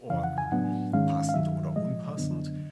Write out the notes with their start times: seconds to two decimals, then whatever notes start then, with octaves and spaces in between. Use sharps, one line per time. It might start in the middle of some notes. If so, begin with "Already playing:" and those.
0.10 F2 C#3 E3 F5
0.24 F#5
0.38 G#5
0.52 A2 F#3 B3 D4 F#5
0.93 G#2 D#3 G#3 C#4 F5
1.29 F5
1.34 G2 D#3 F#3 E5
1.76 A#2 F3 G#3 D#5
2.18 F#2 D3 F#3 B3 D4